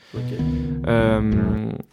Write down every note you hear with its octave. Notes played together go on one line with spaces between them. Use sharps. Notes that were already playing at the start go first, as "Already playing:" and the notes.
B2
C#2 D#3 B3
B1 G3 A3
D#1 B1 F#2